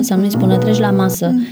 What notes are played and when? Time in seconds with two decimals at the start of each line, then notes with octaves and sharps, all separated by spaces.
0.15 G#3
0.34 B1
0.51 B3